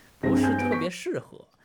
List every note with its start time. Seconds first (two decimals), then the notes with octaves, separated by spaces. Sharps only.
0.23 G2 C3 G#3 G4 C5 A#6
0.43 G#5 G6
0.58 B3 D7
0.72 C#6 B6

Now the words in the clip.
不是特别适合。